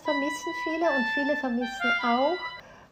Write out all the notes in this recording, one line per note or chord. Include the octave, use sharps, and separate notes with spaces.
B5
B5
B5
A5
G5
F5
B5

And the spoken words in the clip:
vermissen viele und viele vermissen auch